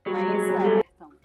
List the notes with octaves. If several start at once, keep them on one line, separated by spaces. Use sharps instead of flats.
F#3 G3
G#3
F#3
G3
G3 A3